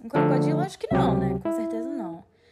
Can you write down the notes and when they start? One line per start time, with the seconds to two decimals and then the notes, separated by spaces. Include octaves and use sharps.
0.15 D3 F3 A3 A4
0.91 C#2 C3 F#3 G4
1.45 E4